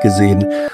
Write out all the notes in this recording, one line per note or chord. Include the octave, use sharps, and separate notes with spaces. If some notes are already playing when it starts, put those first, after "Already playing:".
Already playing: D5 F#5
D4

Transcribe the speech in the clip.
gesehen.